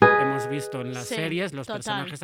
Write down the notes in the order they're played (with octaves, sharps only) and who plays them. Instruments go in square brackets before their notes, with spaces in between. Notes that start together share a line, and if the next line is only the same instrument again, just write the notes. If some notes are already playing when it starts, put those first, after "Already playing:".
[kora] G#4 B4 D#5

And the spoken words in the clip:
hemos visto en las Sí, series los total. personajes